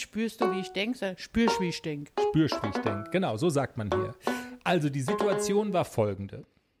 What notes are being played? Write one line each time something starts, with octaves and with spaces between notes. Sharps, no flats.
F#4
A#4
G#4
E4
C#4
B3
E3
F#3
B3
G#3
G#3
G#3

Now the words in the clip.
spürst du, wie ich denke, sondern spürst, wie ich denke. Spürst, wie ich denke. Genau, so sagt man hier. Also die Situation war folgende.